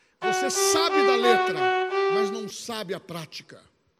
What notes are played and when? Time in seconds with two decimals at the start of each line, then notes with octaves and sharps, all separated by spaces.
0.22 F#4
0.56 G4
0.90 G4
1.23 F#4
1.58 F#4
1.92 G4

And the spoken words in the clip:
você sabe da letra, mas não sabe a prática.